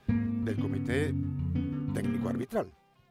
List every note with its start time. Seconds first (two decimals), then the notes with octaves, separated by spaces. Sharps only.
0.08 G#2 A#3 C4
0.25 G#2
0.42 G#2
0.49 C4
0.57 D3 B3 C#4
0.73 D3
0.90 F#2
1.07 C#3
1.23 C#3
1.39 F2
1.55 D3 B3 C#4
1.72 D3
1.88 G2
2.03 C3 A#3 C4
2.21 C3